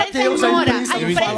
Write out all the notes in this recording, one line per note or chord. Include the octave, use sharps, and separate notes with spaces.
F#4
D#4
F4
C4
B3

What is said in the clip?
imprensa Deus, a ignora, imprensa a não imprensa